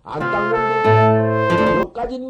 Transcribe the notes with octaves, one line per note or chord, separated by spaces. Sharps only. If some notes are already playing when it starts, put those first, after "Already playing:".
C3 C4 F4
A4
A2 A3
C5
F2 F3
D2 D3
F3